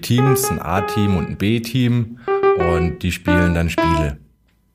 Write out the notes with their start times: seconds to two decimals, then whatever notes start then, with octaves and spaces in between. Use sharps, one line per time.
0.18 G#4
0.26 G4
0.44 G#4
0.77 G#4
2.28 G4
2.43 G4
2.60 F#4
3.28 D4
3.78 E4